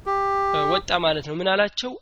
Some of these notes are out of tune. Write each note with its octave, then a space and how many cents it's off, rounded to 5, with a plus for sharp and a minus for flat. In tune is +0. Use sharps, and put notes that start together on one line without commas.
G4 +10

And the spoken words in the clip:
ወጣ ማለት ነው። ምን አላቸው?